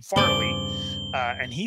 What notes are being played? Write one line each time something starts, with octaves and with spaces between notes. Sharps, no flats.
E2 G2 C#3 F3 D5 G#5 G7